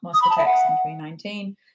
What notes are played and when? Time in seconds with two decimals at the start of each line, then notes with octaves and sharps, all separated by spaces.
0.14 D#6
0.22 B5
0.30 A5
0.38 E5
0.46 F#5